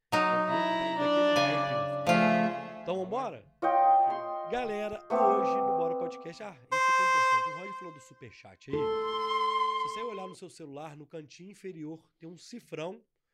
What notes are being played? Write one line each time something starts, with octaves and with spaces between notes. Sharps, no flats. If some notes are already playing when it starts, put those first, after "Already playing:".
F#3 D#4
E4 A#5
D4 D5
C#3 G#5
F3 A3 F4 G#4 E5
F4 C#5 D#5 G5
C6
A3 B3 C4 D6
C5
A4 C6